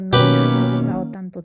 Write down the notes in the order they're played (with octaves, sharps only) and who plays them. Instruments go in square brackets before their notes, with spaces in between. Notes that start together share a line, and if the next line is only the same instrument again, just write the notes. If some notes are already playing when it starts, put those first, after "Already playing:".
[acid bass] B2 [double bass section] D#3 A#3 C#4 [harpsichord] G4 B4